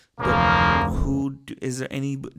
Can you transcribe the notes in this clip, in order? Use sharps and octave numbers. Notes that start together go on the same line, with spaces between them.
F1 D2 C#3 E3 F3 A#3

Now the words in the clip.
But who is there any?